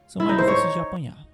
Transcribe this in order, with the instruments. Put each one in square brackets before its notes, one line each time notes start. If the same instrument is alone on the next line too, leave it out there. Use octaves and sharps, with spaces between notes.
[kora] E4
D#4
C5
C#5